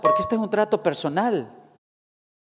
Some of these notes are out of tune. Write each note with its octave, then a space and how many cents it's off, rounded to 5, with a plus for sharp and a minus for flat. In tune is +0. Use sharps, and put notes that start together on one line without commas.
D#5 +0 C#6 +0